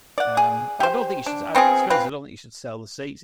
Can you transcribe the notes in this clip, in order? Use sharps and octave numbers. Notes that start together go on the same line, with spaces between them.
D5 F#5
G#4
G4 C5
D4
B3 C4 F4 G#4
C4 F4 B4